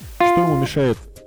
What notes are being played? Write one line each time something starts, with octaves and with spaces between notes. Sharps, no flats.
F4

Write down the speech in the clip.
Что ему мешает,